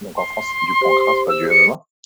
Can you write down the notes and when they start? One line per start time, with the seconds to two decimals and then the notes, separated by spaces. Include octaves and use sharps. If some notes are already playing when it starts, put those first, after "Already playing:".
0.17 C6
0.81 G4 C5
1.28 E6
1.49 C#7